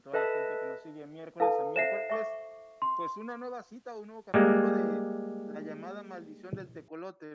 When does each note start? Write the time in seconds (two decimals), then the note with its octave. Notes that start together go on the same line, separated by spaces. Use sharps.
0.13 A4 B4 D#5 E5 A5
1.40 E4 A4 B4 F5 A5
1.76 C5 E5 F5 C7 E7
2.10 E5 C#6 D6
2.82 C6
4.34 G3 G#3 A#3